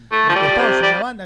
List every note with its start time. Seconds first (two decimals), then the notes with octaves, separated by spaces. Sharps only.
0.12 A3
0.29 F3
0.35 G3
0.59 C3
0.82 G3